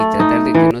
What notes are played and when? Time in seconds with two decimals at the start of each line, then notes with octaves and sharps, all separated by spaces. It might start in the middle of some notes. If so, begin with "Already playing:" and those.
Already playing: A3
0.20 D#4
0.55 E3